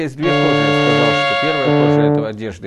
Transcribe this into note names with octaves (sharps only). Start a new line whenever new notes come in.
D3 C#5 F5
D3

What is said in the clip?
есть две кожи. Я сказал, что первая кожа– это одежда,